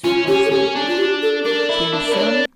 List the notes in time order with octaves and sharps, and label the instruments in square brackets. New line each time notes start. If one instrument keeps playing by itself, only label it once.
[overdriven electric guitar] C#4 [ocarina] F4
[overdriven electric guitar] C#4 [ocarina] G4
[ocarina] A4
[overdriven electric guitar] C#4 [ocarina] G4
[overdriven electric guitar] D4
[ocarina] F4
G4
A4
[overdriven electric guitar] D4 [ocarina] A#4
[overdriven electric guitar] E4
D4
[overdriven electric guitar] E4 [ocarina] A#4
[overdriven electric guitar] D4 [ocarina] C#5